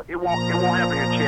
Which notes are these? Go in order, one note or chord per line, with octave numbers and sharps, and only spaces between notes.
A#2 F3 A#5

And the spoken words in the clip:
It won't. It won't happen here, Chad.